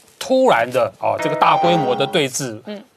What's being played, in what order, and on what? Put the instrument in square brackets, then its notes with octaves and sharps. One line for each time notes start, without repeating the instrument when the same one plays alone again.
[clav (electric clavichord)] E3 D#4
[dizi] G5
[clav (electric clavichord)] G#2 C#3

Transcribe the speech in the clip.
突然的啊，这个大规模的对峙，嗯，